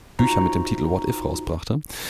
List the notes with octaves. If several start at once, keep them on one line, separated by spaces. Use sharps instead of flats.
D#4 F4 F#4 C5 A#5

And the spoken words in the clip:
Bücher mit dem Titel What If rausbrachte.